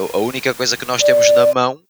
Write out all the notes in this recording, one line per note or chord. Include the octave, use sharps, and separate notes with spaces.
D5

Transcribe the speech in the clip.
A única coisa que nós temos na mão,